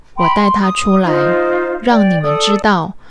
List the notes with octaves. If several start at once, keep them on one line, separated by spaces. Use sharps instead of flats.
G5 B5 C6
C6
D#6
D#4 F4 C5 F5
D5 G5
A4 D5 D#6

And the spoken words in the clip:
我带他出来，让你们知道